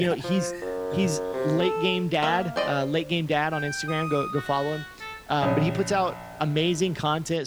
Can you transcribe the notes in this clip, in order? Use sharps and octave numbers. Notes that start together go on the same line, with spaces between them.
F3
F#2
C3
A4
A#3 E5
C5 D5 D#5
G5
D#6
F#4
A4
A#1 C#4 D#6